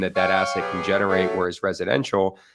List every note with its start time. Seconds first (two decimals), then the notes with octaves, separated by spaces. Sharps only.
0.16 C#5 F5 G5
0.60 B2 F#3 B3 G4 G#4
1.09 F#3 A3 C#4